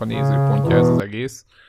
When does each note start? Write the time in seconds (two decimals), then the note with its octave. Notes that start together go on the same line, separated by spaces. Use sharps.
0.13 C#3
0.64 E2 B2